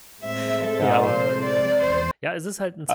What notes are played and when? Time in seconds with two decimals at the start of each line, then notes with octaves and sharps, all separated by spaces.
0.22 A2 G#3 C4 E5
0.62 A4
1.01 C3 F3 G#3 C4 C5
1.41 D5
1.81 E2 C5